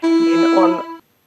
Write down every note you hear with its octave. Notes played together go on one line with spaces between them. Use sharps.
E4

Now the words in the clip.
niin on